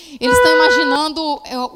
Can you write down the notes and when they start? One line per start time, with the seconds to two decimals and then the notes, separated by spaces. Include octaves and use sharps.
0.25 B4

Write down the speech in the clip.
estão imaginando é,